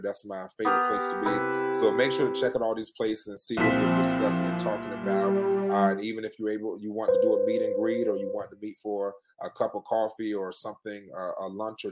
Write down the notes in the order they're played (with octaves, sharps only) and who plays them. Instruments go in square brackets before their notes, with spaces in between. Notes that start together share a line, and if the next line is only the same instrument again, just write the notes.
[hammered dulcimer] B3 G4 A#4
C3 E4 B4
[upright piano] C2 A#2 B6 [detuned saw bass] F3 [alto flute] C4
[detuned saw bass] G3 [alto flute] G4
[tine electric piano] B4 C5